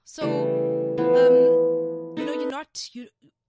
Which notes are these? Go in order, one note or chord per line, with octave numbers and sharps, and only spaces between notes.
C#3 E3 G3 A3
E3 F3 B3
D#4 A4 B4